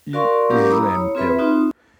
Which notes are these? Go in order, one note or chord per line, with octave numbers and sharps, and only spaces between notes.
F#4 A#4 D5 F5 C6 C#6
F#3 A#3 C#4 G4 A#4 D6
E4 A#5 B5 D#6 E6
C#5
C4 F4 G#4 B4 E5 B5
C4 D#4 F4 F#4